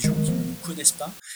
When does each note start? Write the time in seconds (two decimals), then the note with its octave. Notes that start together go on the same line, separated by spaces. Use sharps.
0.04 D#3 G#3
0.16 D#3 G#3
0.28 F3 A#3